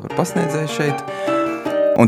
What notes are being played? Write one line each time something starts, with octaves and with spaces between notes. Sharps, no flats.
C#3 A#4 A#5
G3
G#4 G#5
C#3
A#3
C#3 G4 G5
G3
C#3 E4 E5
A#3
G3 D#4 D#5